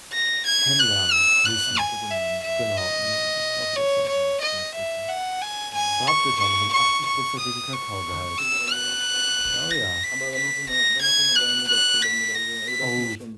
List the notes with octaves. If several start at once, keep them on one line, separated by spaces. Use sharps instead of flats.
A#6
G#6
F#6
E6
F#6
G#5
E5
E5
D#5
C#5
C#5
D#5
E5
F#5
G#5
G#5
C#6
C#6
C#6
C#6
D#6
C#6
E6
F#6
A#6
B6
B6
A#6
G#6
F#6
F#6
B6
A#6
B6